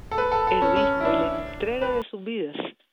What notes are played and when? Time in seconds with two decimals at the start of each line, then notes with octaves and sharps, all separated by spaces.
0.11 A4
0.18 B4
0.32 A4
0.47 A4
0.62 C#4
0.76 C#4
1.00 E4
1.05 D4
1.81 B4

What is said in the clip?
heroísmo y la entrega de sus vidas